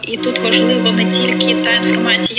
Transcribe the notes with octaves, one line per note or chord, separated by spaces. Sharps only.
F#3 D#4 C5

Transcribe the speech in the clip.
І тут важливо не тільки та інформація,